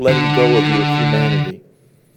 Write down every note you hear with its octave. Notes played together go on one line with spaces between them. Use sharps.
D3